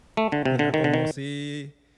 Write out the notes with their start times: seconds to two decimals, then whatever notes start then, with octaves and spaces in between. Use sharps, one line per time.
0.17 A3
0.32 D3
0.45 C3
0.59 D3
0.74 D#3
0.84 D3
0.94 D#3